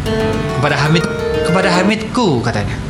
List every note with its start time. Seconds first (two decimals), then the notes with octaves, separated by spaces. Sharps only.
0.06 A3
0.20 G2
0.33 A3
0.49 F#4
0.69 F#5
0.86 A#4
1.00 D#5
1.19 A4
1.34 D#4
1.48 F5
1.63 D#4
1.74 A2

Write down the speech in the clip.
kepada Hamid kepada Hamidku katanya.